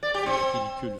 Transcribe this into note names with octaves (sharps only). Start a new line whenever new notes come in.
D5
G4
C4